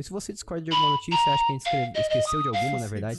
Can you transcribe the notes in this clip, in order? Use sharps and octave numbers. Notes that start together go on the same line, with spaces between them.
B5
A#5
F5
D#5
D#5
D#6
F5